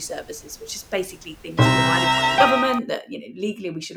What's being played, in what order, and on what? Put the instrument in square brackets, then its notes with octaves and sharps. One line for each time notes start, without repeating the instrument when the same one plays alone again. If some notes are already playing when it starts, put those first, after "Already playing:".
[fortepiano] C2 [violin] E5 A#5
[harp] G5 D#6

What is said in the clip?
services, which is basically things provided by the government that you know legally we should